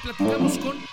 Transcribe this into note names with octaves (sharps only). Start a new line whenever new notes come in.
G2
A2
F2
G2